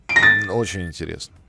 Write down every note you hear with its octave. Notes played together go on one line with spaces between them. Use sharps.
D7
A#6
A6